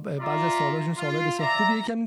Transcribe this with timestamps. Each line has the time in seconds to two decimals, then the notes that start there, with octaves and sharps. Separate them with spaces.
0.19 F4 D5 E5 A#5
0.96 F4
1.39 D5 E5 A#5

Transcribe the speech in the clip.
بعضی از سوالاشون سوالای بسیار خوبیه. یکم